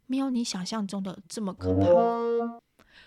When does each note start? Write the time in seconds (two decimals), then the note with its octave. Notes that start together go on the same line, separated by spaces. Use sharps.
1.60 F#2
1.71 G2
1.83 F3
1.94 A#3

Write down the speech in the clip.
没有你想象中的这么可怕了。